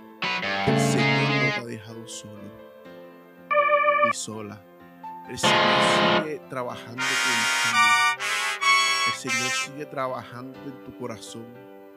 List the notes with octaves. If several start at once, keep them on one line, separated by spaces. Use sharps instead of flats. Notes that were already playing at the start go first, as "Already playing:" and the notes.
F#3 B4
G2
C#3 A3
G#3 D#4
G#3
D5
F3 G#3
B3 C#4 D#4 F4 A#4
F#5 A#5 D6
G#3 A3
G#3 E4 C#6
C4